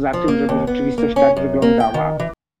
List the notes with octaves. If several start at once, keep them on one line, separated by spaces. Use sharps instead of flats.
F3
A#3
D#2
B3
A#3
C#4
F#2
A#3
G5
D#3
E3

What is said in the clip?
za tym, żeby rzeczywistość tak wyglądała.